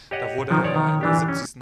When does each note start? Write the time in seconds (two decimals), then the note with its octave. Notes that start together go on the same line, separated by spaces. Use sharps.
0.11 G4 C#5 D#5 F#5
0.50 D#3 F3
0.64 C#5 D5
0.76 D#3
1.01 E3 D4 G4
1.28 C#4